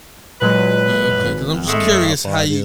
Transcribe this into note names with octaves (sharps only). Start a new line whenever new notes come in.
A#2 F#3 G#3 B4
G#1
G#3 A3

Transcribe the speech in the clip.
Uh, okay, because I'm just curious how, how, you.